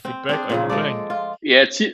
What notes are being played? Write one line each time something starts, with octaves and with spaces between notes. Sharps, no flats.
C4
C4 D4 G#4
A#2 C#3 F3
G#3 A4 D5
F4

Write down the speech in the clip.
feedback og evaluering. Ja,